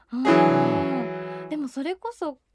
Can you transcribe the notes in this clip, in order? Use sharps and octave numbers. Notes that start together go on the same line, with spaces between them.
E3 F#3 G#4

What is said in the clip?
うん、でもそれこそ